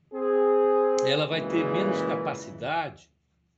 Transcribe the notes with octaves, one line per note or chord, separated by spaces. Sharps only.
C4 G#4
F#2 A#2 C#3 E3 G#3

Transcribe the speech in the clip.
ela vai ter menos capacidade